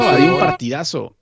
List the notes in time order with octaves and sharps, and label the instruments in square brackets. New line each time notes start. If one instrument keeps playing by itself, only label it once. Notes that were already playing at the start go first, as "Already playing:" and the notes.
Already playing: [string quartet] F#4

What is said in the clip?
Córdoba dio un partidazo.